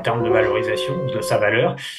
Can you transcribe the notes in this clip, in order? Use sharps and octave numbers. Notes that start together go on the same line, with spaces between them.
A4
A#4
F4 B4
F#4 C5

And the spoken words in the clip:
termes de valorisation de sa valeur,